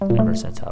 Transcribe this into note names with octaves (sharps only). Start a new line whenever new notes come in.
G3
A#2
A3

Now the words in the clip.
ever since I